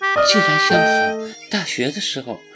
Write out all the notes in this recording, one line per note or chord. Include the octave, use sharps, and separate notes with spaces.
G4
D5 D#5 F6
G4
A3 A4 D#5 G5